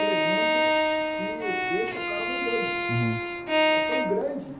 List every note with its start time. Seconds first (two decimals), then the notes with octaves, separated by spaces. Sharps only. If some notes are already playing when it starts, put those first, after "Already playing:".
Already playing: D#4
1.42 F#4
1.94 F4
3.48 D#4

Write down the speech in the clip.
elemento que deixa o cara no engano. Uhum. É tão grande,